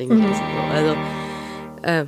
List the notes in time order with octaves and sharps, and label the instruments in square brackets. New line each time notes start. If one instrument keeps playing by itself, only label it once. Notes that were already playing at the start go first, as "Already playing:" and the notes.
[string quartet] D#2 D#3 G3 G4